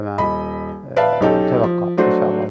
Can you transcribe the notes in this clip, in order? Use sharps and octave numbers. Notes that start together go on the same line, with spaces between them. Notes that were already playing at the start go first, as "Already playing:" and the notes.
D#1 D#5 B5
B4 D5 E5 F5 A5
B1 C#4 D#4 G4 A4
F3
F#3 A3 D4 F#4 C5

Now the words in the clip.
ما آه، تبقى إن شاء الله